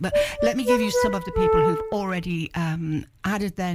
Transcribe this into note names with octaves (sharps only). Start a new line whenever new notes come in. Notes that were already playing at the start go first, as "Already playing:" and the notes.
D5
D5
B4
B4
A4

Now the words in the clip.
But let me give you some of the people who've already already um, added their